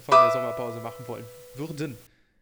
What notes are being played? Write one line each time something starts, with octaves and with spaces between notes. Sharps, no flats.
B4 E5 D6 D#6